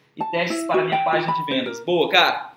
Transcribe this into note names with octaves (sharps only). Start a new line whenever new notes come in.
A5
E4
F#4
G5
F4
B5
C5
A#4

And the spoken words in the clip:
e testes para minha página de vendas. Boa, cara.